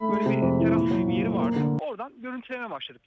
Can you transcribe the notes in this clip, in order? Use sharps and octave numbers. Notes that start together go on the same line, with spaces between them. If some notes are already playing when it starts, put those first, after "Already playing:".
Already playing: A3 B5
G#3
C3
F2
E3
A#2
F#3
A#2
A3
A#3
D3